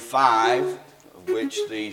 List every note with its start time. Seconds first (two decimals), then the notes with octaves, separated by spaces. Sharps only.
0.42 F#4
1.27 F#4
1.41 C#4
1.56 G#4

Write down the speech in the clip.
5, of which the